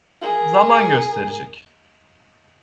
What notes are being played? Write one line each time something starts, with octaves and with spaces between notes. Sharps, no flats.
G#4 A#4